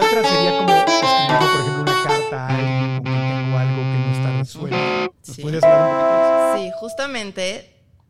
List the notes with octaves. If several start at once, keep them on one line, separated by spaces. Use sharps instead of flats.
A4
C#4
G4
E4
C4
B2
F#4
F#4
A4
C3
C3
F#4 C5
C4 E4 E5